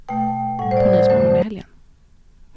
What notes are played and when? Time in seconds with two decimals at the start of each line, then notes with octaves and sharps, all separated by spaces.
0.09 B2 A3 G5
0.59 A2 F#5
0.62 G3
0.71 C5
0.77 D5
0.93 C5
1.10 F#2 D3 F#3 A3 C5